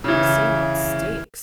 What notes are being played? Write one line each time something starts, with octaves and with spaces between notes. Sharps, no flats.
C#3 E3